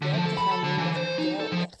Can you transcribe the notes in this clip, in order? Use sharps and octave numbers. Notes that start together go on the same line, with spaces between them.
D3
F3
A4
B5
A4
D3
E3
C5
D#4
A4
F3